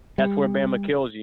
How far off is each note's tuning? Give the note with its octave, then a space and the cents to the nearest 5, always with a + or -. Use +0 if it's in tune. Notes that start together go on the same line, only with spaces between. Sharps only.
G3 +30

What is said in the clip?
that's where Bama kills you.